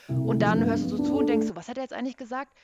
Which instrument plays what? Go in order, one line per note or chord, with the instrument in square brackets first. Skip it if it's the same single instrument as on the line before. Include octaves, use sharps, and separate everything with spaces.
[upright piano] C2
A3
F3
G2
B3
B3
D4
A4
A3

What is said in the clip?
und dann hörst du so zu und denkst so, was hat er jetzt eigentlich gesagt?